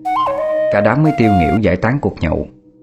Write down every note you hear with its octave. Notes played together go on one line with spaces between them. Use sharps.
F#5
C6
C#5
D#5
F5
F5